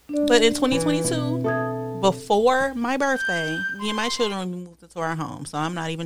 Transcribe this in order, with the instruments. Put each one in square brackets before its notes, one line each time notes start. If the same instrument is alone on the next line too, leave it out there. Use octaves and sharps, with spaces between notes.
[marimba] D4 D5
[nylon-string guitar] E3
[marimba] B2 C4 [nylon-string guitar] E4
[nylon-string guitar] A4 [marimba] E5 D#6 G#6
[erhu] G6
C6